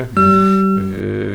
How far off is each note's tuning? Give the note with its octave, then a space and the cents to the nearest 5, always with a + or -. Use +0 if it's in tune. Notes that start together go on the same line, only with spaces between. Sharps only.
G3 -30 E6 +40